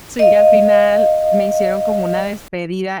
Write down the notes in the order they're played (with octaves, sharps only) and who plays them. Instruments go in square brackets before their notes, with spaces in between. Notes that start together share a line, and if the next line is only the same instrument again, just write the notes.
[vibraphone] D#5 F5